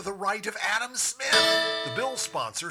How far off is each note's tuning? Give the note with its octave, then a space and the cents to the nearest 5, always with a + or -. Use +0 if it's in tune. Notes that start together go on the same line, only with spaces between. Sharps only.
E4 -15 A4 +0 D5 +25